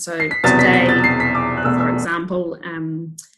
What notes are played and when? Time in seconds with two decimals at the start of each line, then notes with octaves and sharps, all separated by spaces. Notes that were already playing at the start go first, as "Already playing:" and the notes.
0.20 C7
0.31 B6
0.44 E1 E2 C3 F#3 B3 A6
0.59 B6
0.73 B6
0.89 A6
1.04 C7
1.20 B6
1.35 D6
1.57 F#6
1.64 E1 E2 B2 A3 E6
1.80 E6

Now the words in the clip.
So today, for example, um,